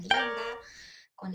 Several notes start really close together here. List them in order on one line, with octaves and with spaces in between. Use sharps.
G5 A#4 C#5 D5